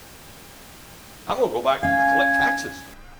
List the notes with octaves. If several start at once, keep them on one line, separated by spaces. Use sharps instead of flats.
C#4 F5 G#5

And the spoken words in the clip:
I'm going to go back and collect taxes.